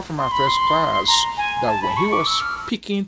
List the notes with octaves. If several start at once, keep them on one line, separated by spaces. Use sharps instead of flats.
C6
B5
C6
A#5
G#5
A5
B5
C#6
D6
E6
F6